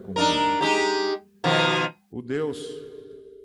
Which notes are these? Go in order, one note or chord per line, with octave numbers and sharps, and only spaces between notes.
D4 D#4 A#4
G#3 D#4 G4
B2 D#3 F3